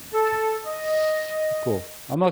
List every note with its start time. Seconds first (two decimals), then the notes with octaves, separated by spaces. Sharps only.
0.13 A4
0.66 D#5